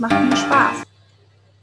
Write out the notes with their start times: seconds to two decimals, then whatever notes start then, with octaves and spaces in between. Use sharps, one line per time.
0.10 G2
0.31 G2
0.52 A#2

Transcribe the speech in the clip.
macht mir Spaß.